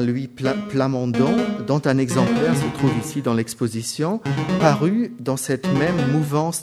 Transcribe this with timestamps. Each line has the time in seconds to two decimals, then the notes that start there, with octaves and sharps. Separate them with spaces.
0.45 G#3
1.14 A#3
1.26 A#3
1.38 G#3
2.10 F3
2.18 F#3
2.27 A#3
2.36 B3
2.44 A#3
2.52 C#3
2.61 D#3
2.79 C#3
2.87 D#3
4.25 C#3
4.37 D#3
4.49 F#3
4.60 G#3
5.64 F#3
5.75 D#3
5.87 F3
5.98 B3